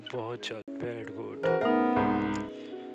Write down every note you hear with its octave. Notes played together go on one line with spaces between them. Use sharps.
E3 F#4 A#4 C5
A3 B3 D#4 A#4 E5
C2 G#2